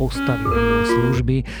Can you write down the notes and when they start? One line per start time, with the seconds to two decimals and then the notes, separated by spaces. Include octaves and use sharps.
0.14 C#4
0.45 G#4
0.51 A#3 A#4
0.70 G#4
0.89 F4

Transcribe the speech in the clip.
postavil mimo služby,